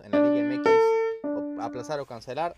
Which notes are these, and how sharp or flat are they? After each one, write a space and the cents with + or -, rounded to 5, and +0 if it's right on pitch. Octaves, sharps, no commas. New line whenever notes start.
D4 -5
A4 +35
D4 -10